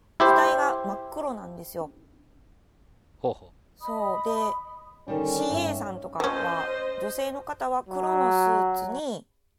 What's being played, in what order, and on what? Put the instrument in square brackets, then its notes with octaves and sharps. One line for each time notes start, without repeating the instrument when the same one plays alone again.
[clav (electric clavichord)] E4 G4 C5
[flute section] D#5 B5 D#6
[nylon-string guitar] D3 D#3 G3 [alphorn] C#4
[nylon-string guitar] G2 E5
[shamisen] F3 C#4 [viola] C5 D#5
[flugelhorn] F#3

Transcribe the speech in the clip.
機体が真っ黒なんですよ。ほうほそうで、CA さんとかは、女性の方は黒のスーツに